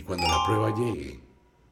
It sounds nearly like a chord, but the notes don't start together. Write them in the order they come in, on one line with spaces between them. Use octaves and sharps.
G#5 G5 A#5 D6 C6